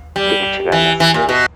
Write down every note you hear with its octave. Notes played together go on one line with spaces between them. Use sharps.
G3
E3
E3
A#2
B2